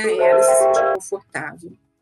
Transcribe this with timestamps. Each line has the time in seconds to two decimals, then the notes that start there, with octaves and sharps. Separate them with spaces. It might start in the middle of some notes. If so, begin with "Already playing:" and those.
0.04 A4
0.19 C5 E5 A5 C6
0.32 A#4
0.47 E5 G5 C6
0.61 G4
0.76 A#4 D5 F5